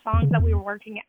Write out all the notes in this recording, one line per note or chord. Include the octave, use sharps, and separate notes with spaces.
E2
C#3
D#3
E2